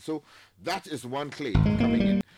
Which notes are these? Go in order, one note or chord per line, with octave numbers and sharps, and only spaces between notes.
G#1
G#3
A#3
G3